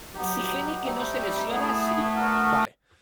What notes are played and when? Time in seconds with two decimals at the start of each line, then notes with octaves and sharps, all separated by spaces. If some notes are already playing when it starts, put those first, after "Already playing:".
0.14 F#3 B3 D#4 G4
0.82 G3 A3 C4 D#4 G4
1.15 G3
1.49 A3 B3 E4 G#4
2.16 B3 D4 F#4 A#4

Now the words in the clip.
Si que no se lesiona, sí. Vale.